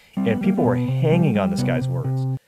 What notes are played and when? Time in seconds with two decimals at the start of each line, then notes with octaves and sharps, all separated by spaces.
0.17 G3 C4
0.31 B3
0.41 G3 A#3
0.57 B3
0.65 B2
0.88 C3
1.11 G3
1.35 G3
1.58 C3 B3
1.81 C3
2.04 C3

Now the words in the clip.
and people were hanging on this guy's words